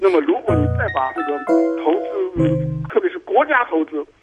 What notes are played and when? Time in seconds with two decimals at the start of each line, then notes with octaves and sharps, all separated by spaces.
0.48 F2 A#2 B4 D#5 F#5
0.88 A#6
1.16 F#5 E6 A6
1.47 E4 B4 C#5 E5 F5 C6
2.36 B1 C3 D#3 C5